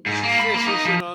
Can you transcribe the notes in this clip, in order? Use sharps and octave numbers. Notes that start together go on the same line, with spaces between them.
G#2
A#3
B5
A#3
D#4
F3